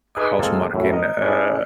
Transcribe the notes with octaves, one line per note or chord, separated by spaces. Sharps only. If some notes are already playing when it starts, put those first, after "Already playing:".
D#4 G#4 B4
G#3 A#3 C4 F4 A4
F#2 A2
A#4 D#5
C#4 D4 E4 G#4 D5